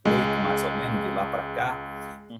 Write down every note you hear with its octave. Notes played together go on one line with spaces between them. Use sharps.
C#2 G#3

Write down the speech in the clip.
oito mais ou menos de lá para cá. Uhum.